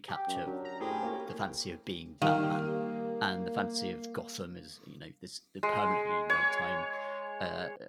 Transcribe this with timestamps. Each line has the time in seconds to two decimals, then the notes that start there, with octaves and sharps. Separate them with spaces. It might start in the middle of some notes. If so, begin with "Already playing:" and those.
0.08 G4
0.27 F#2
0.47 F#3 C#4 D4 A#4
0.65 A#5
0.80 A2 G4 G#4 A#4 C5
1.03 A#3 C#5
2.22 D#3 G3 A#3 G4 F5
5.63 G#3
6.30 C#5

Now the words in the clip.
capture the fantasy of being Batman and the fantasy of Gotham is you know this permanently nighttime, uh,